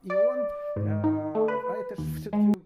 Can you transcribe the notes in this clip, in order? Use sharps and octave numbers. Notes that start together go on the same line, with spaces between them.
D5
G#2
D#4
A3
B4
D#2
G#3